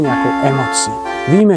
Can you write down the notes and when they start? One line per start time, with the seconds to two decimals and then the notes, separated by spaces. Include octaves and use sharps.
0.04 C#4 F4 A4 F5
0.50 C#4 A4
1.05 F4 G4 G5